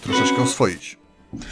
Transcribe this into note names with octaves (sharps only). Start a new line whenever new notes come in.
C4 C#4 F#4 A4 B4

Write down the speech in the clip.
troszeczkę oswoić.